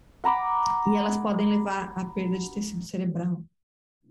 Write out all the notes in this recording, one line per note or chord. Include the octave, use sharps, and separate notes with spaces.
F#5 A#5 B5 D6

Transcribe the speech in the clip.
E elas podem levar à perda de tecido cerebral.